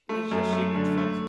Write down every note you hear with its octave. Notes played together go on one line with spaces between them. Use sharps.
A3
F#2
A3
D3
A3